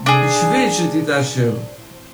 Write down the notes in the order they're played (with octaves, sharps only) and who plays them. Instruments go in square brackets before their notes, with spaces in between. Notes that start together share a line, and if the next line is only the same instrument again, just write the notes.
[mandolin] D4 G#4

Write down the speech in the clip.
בשביל שתתעשר.